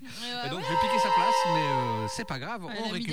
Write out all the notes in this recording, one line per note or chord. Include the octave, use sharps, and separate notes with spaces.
A4 C5 A#5 B5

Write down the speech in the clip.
bah et donc ouais. je vais piquer sa place, mais euh, c'est pas grave, Elle on a mis des